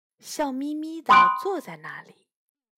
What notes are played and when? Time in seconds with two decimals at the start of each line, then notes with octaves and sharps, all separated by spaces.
1.09 G5 B5 C6 D#6 F#6 D7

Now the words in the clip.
笑眯眯地坐在那里。